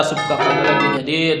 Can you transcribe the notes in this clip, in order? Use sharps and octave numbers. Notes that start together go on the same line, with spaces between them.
G#5 D#6 A6
D3 D#3 D4 F#4 B4
E4
G#3 C#4 E4
A4